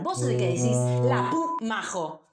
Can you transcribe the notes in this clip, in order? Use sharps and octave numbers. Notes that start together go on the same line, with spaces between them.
B2
B2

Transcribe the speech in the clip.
Vos sos el que decís, la pu majo.